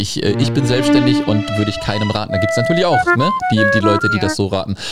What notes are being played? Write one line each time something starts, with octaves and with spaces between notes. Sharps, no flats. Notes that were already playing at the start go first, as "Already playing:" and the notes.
A#2
D4
E5
B5
E5
F#5
F4
C6
F#5
C#5
E4
F6
D#4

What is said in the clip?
Ich, äh, ich bin selbstständig und würde ich keinem raten. Da gibt es natürlich auch, ne, die, die Leute, die ja. das so raten.